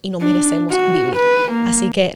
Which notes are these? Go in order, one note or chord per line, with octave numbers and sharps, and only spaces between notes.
D4
F#4
B4
A#3